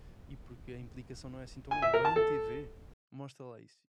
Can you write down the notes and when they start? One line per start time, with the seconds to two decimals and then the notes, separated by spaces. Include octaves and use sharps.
1.71 G#5
1.82 E5
1.94 A#4
2.05 A5
2.16 A4